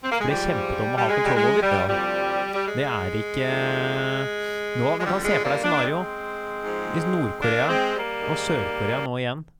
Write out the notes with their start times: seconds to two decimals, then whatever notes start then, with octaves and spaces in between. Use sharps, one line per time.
0.03 C4
0.12 A#3
0.21 G#3
0.30 G#2 F3 G3
0.97 G3
1.09 G#3
1.25 G3
1.36 G#3
1.62 G3
1.88 D2 C3 F3 G3
2.54 G3
2.67 G#3
3.46 D#2 D3 F3
5.00 G#3
5.05 F2 D3 F3 G3
5.24 G#3
5.44 G3 A#3
5.64 A#3 D4
5.84 G#3 C4
6.64 G#2 F3
7.42 A#3 D4
7.69 G#3 C4
7.95 G3 A#3
8.22 G#2 D#3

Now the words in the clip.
ble kjempet om å ha kontroll over. ja. Det er ikke nå, men kan se for deg scenario hvis Nord-Korea og Sør-Korea nå igjen